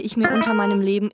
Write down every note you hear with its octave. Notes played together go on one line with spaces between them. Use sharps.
F4
C4
D#5
E4
A#4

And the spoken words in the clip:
ich mir unter meinem Leben